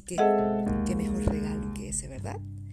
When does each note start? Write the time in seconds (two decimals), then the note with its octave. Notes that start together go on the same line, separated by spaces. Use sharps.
0.18 G#3 C4 G#4 A4 D#5 E5 F#5
0.66 D#2